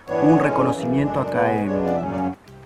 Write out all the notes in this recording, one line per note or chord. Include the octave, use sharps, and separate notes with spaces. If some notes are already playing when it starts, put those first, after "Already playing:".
A2 E3 B3 D4 C#5
E2 D3 G#3 C#4
F#2 C#3 E3
F#2 D3 G#3 D4
B2 G#3 B3 B4
C#3 G#3 B3 D4 C#5
D5
F#2 C#3 F#3 C#4 E5
D5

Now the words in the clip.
un reconocimiento acá en,